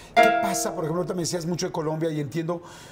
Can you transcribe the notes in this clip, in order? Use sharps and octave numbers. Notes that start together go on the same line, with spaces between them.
E4 A#4 F5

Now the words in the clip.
¿Qué pasa, por ejemplo, ahorita me decías mucho de Colombia y entiendo